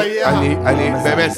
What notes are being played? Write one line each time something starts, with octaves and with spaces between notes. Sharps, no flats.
B1 F#2 D6 A#6 D7
G#3 A3 D#4 E4 G#4 A4
G5 D7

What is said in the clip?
אני- היה. אני, מזעזע. באמת,